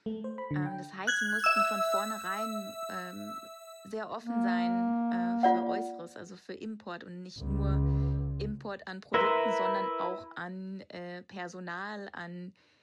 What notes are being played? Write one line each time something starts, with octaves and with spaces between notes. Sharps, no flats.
A3
C5
B5
D3
G5
F#6 G#6
E5 E6
A#3
F4 D5 F#5
C#2
E4 A#4 B4 E5 C6